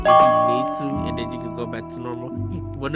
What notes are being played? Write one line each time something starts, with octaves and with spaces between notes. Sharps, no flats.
D#5 G5 C#6 D6